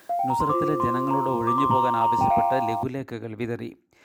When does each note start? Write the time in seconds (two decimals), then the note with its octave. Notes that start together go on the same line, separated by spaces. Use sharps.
0.09 F5
0.19 G5
0.30 A#5
0.40 C6
0.49 F4 C5 D6
0.80 C6
1.11 A#5
1.47 D6
1.58 C6
1.71 A#5
2.01 A#5
2.21 G5
2.30 F5